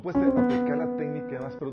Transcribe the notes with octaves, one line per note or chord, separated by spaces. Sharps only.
C#4
C4
B3